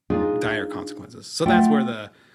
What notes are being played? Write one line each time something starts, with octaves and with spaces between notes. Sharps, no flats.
D4 D#4 F4 G#4
A3 F4 F#5 G5